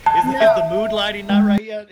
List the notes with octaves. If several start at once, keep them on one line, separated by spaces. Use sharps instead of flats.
A5
E5
G#3